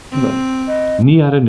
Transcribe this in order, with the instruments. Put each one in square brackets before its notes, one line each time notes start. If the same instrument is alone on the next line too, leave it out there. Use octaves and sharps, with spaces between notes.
[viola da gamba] C4
[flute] D#5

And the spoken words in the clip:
Bai, niaren